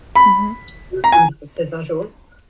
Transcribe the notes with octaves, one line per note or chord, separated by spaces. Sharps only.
B5
A#5
G#5